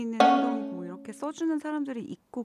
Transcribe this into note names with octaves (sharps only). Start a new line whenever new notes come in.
A3 C#4 F#5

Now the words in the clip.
있는 행동이고 뭐 이렇게 써주는 사람들이 있고